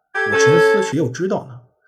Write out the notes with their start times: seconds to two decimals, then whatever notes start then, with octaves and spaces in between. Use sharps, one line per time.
0.15 G4 A4 G#6
0.33 C#4 A4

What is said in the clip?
我沉思，谁又知道呢？